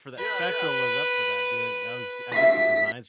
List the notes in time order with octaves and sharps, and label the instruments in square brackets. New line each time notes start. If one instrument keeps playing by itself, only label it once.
[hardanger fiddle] B4
[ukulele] E5 F5 [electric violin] B6